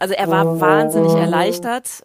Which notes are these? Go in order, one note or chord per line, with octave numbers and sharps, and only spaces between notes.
E3
D#3
E3
F3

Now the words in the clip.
Also er war wahnsinnig mhm. erleichtert.